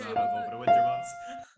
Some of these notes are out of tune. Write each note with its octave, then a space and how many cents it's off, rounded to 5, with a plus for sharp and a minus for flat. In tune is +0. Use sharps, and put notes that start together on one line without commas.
F5 +20
F5 -5